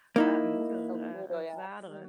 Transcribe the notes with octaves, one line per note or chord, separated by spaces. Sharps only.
A#3 D#4 E4